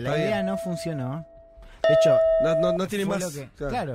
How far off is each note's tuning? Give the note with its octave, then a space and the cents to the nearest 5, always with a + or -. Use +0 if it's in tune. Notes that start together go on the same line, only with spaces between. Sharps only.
E5 +10
E5 -30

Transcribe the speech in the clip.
La idea bien. no funcionó. De hecho. No, no, no tiene más, que- claro.